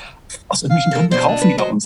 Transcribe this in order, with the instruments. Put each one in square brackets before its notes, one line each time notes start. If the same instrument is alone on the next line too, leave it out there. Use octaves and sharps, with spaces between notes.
[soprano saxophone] F5
[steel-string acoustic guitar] A4 A#4
[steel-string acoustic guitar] B2 D3 D#5 [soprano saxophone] C5
[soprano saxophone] D4
[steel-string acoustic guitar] B4
[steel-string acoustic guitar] F#3 C5 [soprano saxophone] D#5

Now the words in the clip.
aus irgendwelchen Gründen kaufen die bei uns.